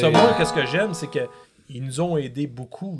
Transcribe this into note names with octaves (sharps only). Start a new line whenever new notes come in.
A#3 B3 G#4 D#5